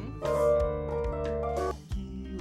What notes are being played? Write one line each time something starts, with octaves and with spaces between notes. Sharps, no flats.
A#4 C5 D5 D#5
A#3 B4 C5 D5
A#4 A#5
E5
F5 D6
F#4 C#5